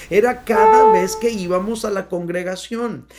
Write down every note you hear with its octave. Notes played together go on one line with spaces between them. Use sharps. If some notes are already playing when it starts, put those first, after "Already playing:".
A4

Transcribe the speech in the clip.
Era cada vez que íbamos a la congregación.